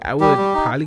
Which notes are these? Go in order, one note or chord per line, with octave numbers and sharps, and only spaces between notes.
G3 G4
G3
D#4